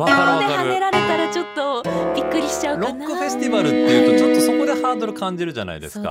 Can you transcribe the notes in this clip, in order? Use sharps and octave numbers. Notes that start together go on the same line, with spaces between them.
C#4 F6
G#3
D2 F3 E4 B4 C#5
B3 D#4 B4